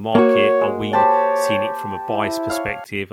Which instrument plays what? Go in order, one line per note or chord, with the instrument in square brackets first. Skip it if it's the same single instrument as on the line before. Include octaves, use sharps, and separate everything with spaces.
[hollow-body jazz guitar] A#3 F#4 [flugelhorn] C#5
[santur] G#3
[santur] G4 C5 A5 [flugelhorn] C#5
[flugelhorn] E4
[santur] C#5 F5